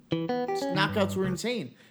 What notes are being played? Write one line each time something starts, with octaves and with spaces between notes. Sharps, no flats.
E3
B3
G4
C#4
D#3
G2
C#2